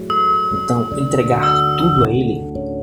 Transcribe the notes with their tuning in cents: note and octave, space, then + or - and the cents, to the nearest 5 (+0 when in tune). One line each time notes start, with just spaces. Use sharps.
E6 -45
E6 +30